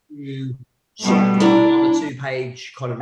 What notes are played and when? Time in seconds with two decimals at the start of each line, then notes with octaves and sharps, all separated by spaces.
1.01 B2 G3 A3
1.40 D4 E4 D5 A#5